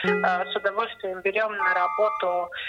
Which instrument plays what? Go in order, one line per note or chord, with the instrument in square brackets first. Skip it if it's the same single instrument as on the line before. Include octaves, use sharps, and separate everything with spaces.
[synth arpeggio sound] F#3 G#4 [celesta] F6 B6 D#7
[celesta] A5 D#6 C7 [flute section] D6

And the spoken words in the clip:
с удовольствием берем на работу